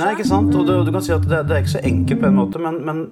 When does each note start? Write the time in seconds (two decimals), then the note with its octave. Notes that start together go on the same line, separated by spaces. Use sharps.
0.25 C4
0.30 F#2 D4
0.50 D3
0.70 A2
1.09 F#2
1.27 D3
1.47 F#2
1.66 D3
1.85 F#2 C4
1.98 C4
2.05 D3
2.12 A#3
2.24 G2 G3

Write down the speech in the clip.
Nei, ikke sant? Og du, mm. du kan si at det, det, er ikke så enkelt på en måte, men, men,